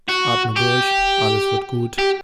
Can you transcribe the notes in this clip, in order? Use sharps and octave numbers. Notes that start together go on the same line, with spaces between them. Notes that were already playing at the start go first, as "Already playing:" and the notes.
F#4
G4
G4